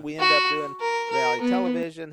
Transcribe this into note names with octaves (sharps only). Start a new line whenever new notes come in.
F#4
A#4
A#4
B3